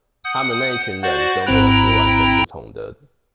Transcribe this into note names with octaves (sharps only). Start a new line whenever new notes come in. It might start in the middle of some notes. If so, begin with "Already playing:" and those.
F#5 D#6 G6
F#4 C5 D5 F#5
G#1 C4 E4 G5 A#5 F#6